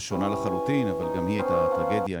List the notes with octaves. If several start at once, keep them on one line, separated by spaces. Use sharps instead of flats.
E3 G3 C#4
G#5
D#4 D#5
B3 C#4 C5 G5
F5 F#5 A5